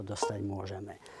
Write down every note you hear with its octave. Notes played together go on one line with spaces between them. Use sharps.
A#4